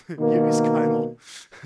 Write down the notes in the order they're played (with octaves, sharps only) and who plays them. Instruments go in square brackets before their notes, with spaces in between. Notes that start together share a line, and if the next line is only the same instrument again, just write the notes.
[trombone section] B2 D#3 A#3